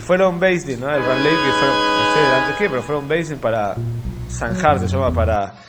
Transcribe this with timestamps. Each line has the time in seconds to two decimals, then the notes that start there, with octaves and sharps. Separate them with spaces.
0.94 G#3 C#4 D#4 B4 G#5
3.77 A#2
4.05 B1
4.50 F#3
4.68 F#2
5.08 E2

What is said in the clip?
fueron Beisdin, ¿no? El Rablev que fueron, no sé delante qué, pero fueron Beisdin para zanjar, se llama, para